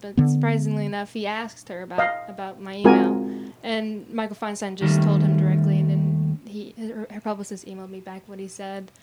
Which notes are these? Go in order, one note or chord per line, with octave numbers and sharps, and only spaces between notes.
D3 B3
D#5 F5
G#3 C4 F4 F#4 A#4 G#5
D#2 D#3 G3 A3